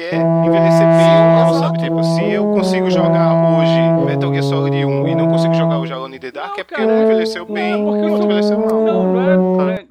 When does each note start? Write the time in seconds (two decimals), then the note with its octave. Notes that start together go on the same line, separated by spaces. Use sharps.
0.12 E3
0.47 E3
1.53 E3
1.88 E3
2.22 G#3
2.58 F#3
2.94 E3
3.99 C#3
5.05 E3
6.79 A3
7.51 G#3
8.56 A3
8.91 F#3
9.26 F#3